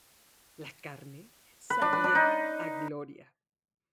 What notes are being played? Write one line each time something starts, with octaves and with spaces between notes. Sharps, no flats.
B4
D4
B4
D4
D#4